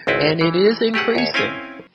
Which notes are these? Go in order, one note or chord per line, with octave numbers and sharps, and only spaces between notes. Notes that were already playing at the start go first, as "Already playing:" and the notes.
G#1 C#2 C4 E4 B4
E3
A3 G4 G#4 F#5
D#2 C#5
C4 C#4 E4 F5 G5 G#5